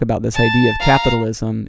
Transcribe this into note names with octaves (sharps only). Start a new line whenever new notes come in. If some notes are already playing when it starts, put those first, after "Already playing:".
A5
F5 A#5